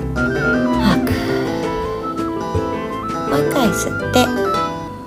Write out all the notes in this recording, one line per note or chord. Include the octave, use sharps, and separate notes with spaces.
B2 F6
C3
G6
D3
B2 F6
B2 G6
B5
A5
G5
F5
G5
F5
C3 F5
G5
E3
A5
B5
C6
E6
E6
B5
E3
C6
C6
E6
E3
D3
G6
E3 F6
F6
G6
F6
B3 G6
G3
F3 E6
E3